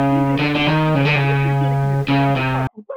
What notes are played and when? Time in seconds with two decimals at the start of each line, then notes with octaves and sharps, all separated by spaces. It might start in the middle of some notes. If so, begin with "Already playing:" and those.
Already playing: C#3
0.39 D3
0.55 D3
0.67 D#3
0.95 C#3
1.05 D3
1.16 C#3
2.08 C#3
2.36 C3